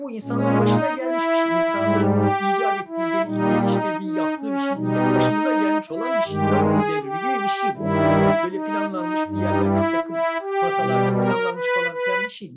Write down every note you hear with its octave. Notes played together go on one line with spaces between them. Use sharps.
A#2 G#3 C#4
D#4
E4
G#2 G3
G4
E4
A#2 G3 D#4
D#4
D#4
C#4
B2 G3 D#4
E4
G2 D#3 G#3 G4
G#4
G4
G2 D#3 G3 E4
D#4
D#4
G2 G3 D#4
E4
E4
G4
B2 G3
A#4
B4
B4